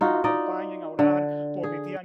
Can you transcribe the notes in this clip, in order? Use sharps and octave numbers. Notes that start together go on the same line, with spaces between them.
D#4 F4 F#4
D#4 D5 D#5
D3
G#4